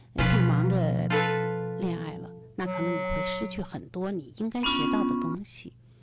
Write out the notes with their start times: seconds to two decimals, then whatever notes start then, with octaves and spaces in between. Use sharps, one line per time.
0.18 B2 F3 C#4 F4 B4
1.10 F4 A4 B4
2.65 F#3
4.63 B3 C#4 D4 F4